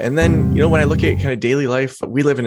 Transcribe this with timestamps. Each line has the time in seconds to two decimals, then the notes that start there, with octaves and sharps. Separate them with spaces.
0.22 E2 G#2 C3 G3
1.02 F#1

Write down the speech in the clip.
And then, you know, when I look at kind of daily life, we live in